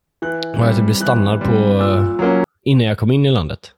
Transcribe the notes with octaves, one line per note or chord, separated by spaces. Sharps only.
E3 F#6
G3 C4
E3 F#6
G3 C4
A#2 E6
F#3 A#3 C#4